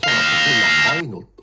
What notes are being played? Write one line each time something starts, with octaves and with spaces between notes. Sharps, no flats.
D#5 F5